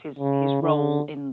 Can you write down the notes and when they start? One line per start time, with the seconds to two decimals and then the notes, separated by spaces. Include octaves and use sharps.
0.19 C#3
0.63 D3